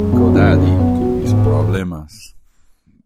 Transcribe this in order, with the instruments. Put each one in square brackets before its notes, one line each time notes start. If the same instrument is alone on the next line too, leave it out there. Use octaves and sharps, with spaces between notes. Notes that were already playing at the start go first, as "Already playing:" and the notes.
Already playing: [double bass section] F#2 [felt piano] G#3
[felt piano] B2
D3
C#4
B3
F#4
[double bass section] G#2 [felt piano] B3
[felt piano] A4